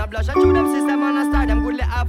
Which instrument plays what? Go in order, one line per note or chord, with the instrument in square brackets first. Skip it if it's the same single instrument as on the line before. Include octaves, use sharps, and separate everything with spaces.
[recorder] D4 [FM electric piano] F#4 C#6 D6
[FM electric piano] D6 A6